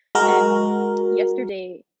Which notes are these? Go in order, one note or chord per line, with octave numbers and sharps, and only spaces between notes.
G#3 F#4 A#4